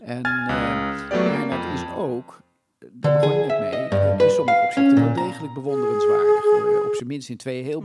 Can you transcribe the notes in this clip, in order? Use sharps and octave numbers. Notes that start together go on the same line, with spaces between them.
G#5 F6 G#6 A6
C#2 F#6
F#3 A3 B3 G4 D5
A#3
F2
D3
G#4
E5
D#5
G2
B4
F5
C#4
A#2
A#5
G#4